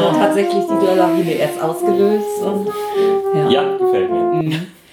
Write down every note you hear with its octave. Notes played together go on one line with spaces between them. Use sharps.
E3 G#3 C4 D#4
F4
A2 E3 G#3 C4 E4
E4
D3 F3 A#3 F4
B2 G3 C4 F4
G#4
A2 F#3 A#3
G#4
C#3 F#3 A3 G4
G4
C#3 F#3 A3
F#4
E3 A3 C4 F4